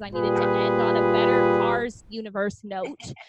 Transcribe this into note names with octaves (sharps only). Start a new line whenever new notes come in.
A#2 G3 F4 G#4 B4